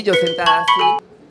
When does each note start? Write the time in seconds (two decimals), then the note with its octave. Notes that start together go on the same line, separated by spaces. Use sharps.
0.13 B4 B6 C#7
0.27 G7
0.46 A5 C#6 G#6 F#7
0.68 B5 C#6 B6 C#7 G7
0.79 A4 G#5